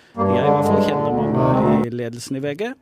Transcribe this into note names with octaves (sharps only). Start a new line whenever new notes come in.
G2 G3 A#3
G3 A#3
D3
G#3
G2 G#3
D3
D2
C3 D#3
D2 G#3 C4